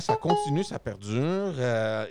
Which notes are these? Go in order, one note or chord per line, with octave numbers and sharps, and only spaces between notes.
A4
G#4